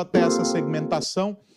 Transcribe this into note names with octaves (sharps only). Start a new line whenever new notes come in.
A#3 C4 F4 G4 A4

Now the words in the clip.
a ter essa segmentação